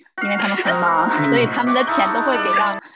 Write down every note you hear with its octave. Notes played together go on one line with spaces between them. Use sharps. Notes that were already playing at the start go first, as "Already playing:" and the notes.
F#4 F5
G#3 C4 F#4 A#4
E5
F#4 G#5 C#6 D6
D#4 E4 A4
G3 G#4 A4 D5